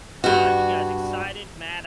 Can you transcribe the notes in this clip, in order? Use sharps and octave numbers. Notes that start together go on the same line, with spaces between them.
G2 F#4